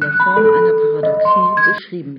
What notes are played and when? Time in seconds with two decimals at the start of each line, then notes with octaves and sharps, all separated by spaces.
0.02 F#6
0.20 B5
0.37 A4
1.03 D#5
1.25 C6
1.57 G#6